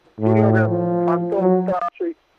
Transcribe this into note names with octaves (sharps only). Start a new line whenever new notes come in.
A2
F3
F#3